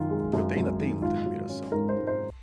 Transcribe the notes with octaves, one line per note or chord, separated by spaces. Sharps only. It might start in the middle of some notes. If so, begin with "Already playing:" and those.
Already playing: F#2 D#3 F4
G#3
F#2
F#2
D#3
G#2 F4
F#3
C#4
G#2 A#4
C5
G#2
C5